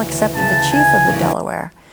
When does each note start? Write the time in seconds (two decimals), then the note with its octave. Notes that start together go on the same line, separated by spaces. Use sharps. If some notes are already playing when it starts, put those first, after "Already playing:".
Already playing: D2 C#3 E3
0.35 D2 C#3 E3 A5
0.71 G#5
1.08 D2 C#3 E3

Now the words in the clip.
except the chief of the Delaware,